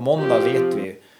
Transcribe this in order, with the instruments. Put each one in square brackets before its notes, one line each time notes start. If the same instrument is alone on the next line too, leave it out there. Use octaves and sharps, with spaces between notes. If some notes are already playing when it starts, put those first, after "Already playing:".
[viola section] F3 C4 G4